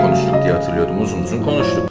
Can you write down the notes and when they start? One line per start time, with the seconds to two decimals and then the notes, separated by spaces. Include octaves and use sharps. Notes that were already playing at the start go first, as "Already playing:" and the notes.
Already playing: C#3 F#3 G3 A3 E5 F5
0.12 C#3
0.33 C#3 D#5
0.54 C#3
0.75 F#3
0.96 F#2
1.18 F3
1.39 A2
1.48 D5
1.60 F3 C#5